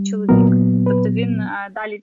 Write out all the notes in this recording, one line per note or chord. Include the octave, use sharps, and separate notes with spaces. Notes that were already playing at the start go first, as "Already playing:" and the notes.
Already playing: G3
A#2 F#3 B3 A#4
B4